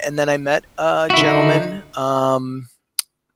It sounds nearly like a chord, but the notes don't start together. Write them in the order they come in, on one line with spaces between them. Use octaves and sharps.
F#4 E4 D#3 D3 D#4